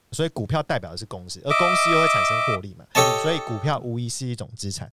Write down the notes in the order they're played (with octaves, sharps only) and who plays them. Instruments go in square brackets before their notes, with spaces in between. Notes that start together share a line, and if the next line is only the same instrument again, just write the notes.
[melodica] D#5 E5 D6
[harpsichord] G4 A4 C#5 D#5 A5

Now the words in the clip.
所以股票代表的是公司，而公司又会产生获利嘛，所以股票无疑是一种资产。